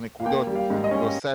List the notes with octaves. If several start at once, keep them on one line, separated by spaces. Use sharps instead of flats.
F5
A#3 G5
G3
F5
G#2
D#5
C#4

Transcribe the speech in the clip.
נקודות, ועושה